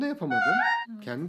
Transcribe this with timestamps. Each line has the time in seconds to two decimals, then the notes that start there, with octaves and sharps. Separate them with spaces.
0.31 F#5
0.42 F5
0.52 F#5
0.63 A#5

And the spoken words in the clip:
da yapamadım. Kendim